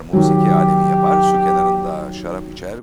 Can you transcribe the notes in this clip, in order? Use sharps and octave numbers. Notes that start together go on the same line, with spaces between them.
D#3 F#3 G4